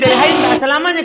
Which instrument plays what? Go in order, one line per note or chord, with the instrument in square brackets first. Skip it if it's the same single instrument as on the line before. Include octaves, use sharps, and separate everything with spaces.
[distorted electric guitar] D#4 F#4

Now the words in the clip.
dari haid tidak selamanya